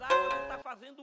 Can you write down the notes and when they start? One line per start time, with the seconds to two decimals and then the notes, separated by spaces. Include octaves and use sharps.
0.10 F#3 C5
0.31 C#3